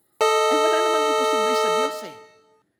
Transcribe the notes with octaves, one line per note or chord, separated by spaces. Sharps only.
A4 D#5